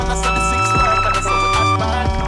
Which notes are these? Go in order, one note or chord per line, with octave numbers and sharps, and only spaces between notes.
E6
D6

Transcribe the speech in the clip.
And I saw the six work and I saw we hot bad.